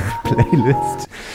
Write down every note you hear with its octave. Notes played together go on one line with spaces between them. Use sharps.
A#5
A2 F3 A#3 C#4 A#5
A#5
A#5
A5
F2 C3 D#3 G#5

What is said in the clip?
Playlist